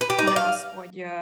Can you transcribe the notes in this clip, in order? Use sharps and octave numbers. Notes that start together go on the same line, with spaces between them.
B4
G4
D#4
D5
F5